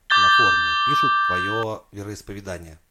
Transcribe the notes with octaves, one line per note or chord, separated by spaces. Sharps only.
D6 G6 A6 G7